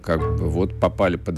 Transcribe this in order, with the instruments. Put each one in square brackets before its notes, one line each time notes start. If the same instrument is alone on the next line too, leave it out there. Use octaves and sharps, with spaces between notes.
[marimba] D2 A2 A4 C#6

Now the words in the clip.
как бы вот попали под